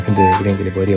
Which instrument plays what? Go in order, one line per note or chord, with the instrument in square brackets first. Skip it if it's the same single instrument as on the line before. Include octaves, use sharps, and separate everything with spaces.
[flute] A5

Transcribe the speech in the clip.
gente que creen que le podría